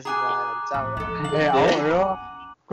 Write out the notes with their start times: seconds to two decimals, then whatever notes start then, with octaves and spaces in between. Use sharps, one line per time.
0.05 G#4 G5 G#5 A#5 D6 F#6
0.74 A2 F3
0.97 F3 G#3 A4
1.25 F5 F#7
1.67 F#5 G#5 A#5
1.92 C#4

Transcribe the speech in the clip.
semua lancau lah. Eh, awak. Aku